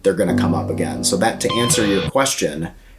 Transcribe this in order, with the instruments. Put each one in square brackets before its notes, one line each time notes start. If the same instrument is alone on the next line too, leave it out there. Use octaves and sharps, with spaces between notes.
[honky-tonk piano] G1
[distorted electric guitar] C6
D#2 B4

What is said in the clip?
they're going to come up again so that to answer your question